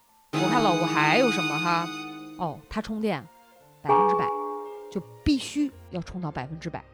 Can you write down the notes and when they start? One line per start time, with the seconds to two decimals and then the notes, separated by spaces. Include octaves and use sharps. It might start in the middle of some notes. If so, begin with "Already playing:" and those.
0.33 D#3 G#3 E4 F#5 D#6
3.89 D4 G#4 B4 G#5 A#5 C#6